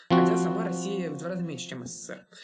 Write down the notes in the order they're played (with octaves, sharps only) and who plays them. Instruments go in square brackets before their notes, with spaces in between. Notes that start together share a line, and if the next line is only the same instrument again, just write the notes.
[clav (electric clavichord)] F3 C4 F#4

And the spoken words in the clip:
хотя сама Россия в два раза меньше, чем СССР.